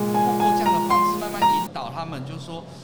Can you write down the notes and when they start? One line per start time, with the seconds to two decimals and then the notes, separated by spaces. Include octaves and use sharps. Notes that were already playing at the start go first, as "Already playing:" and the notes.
Already playing: A#2 G#3
0.14 G#5
0.40 G#5
0.66 A#5
0.90 C6
1.42 A#5